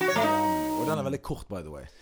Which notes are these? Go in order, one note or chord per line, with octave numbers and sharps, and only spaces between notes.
F#4
C#5
A3
D#4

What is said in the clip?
Ja, lær meg noe. Og den er veldig kort, by the way.